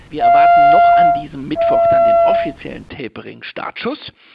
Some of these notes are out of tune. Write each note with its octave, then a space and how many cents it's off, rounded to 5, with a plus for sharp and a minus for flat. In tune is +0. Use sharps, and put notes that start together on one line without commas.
F5 -10
E5 +45